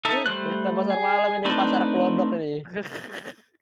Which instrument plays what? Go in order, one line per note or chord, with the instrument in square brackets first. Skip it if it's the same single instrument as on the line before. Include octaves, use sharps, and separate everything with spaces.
[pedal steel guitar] D#4 A4 E5
G3 A3 C5 F#6
G#4
A3 C4 D4 D#4 B4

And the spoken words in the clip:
Bukan pasar malam ini, pasar kelodok ini.